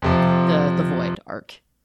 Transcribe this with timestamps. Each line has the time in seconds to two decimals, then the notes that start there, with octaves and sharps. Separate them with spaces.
0.02 F2 C3 F3